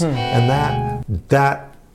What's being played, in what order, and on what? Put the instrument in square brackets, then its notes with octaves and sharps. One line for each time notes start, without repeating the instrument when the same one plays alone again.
[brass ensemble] A3 C4 B4 [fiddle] F#4 G5
[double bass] D2 B2 [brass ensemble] G#3 G#5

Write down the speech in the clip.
Hmm. And that that